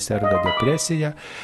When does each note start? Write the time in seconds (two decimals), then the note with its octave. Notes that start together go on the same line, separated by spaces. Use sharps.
0.12 F5
0.23 D#5
0.35 C6
0.46 B5
0.57 D6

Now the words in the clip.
serga depresija